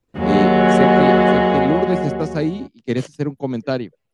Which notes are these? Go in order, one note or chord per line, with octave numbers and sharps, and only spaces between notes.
D#2 F#3 G#3 F#4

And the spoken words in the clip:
Eh, sé, que, sé que Lourdes estás ahí y querés hacer un comentario.